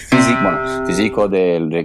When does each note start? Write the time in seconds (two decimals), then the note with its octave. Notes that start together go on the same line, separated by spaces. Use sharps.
0.12 C3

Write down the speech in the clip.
físico, bueno, físico, del,